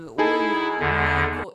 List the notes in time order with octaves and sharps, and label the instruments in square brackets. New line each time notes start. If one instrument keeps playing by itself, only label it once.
[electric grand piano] D#4 G#4 A4 [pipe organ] E4
[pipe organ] E2 D3